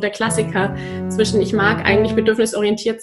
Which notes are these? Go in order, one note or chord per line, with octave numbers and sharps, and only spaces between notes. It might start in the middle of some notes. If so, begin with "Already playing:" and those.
F#2 C#3 E3
E2 C#3 F#3
F#2 C#3
E2 B2
F#2 C#3 E3
E2 B2 A3